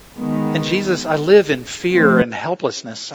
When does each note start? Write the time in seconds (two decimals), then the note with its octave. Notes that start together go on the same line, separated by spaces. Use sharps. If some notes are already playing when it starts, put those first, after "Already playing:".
0.15 D#3 G#3 B3
1.91 F3 A3 C4